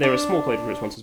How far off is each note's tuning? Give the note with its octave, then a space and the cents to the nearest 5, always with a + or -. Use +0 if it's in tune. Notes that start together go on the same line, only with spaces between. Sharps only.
D4 +0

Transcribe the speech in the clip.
there are small collective responses